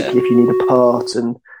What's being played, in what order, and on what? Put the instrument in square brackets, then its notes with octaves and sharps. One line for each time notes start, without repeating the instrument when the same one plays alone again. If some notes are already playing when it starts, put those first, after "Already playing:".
[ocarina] F#4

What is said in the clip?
particularly if you need a part and